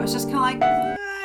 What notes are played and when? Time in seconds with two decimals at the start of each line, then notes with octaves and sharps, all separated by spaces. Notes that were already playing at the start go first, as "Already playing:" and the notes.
Already playing: D3 G3 A#3
0.61 E5 F#5